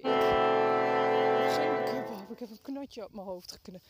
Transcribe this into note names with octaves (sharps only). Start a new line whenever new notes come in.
B2 D3 E3 A3 C4